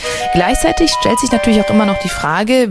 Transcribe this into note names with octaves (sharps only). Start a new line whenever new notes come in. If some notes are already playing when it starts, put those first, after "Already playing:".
B4 D#5
F#5
B5
D5 G5 C6
F5